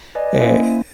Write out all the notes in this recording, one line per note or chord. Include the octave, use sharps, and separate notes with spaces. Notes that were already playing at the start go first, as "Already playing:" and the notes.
B4 D5 D#5 G#5
A#3 C#4 E4 C5 E5 G#5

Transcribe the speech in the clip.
Eh,